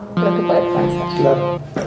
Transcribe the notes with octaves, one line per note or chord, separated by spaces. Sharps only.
F3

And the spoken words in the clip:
creo que puede pasar. Claro.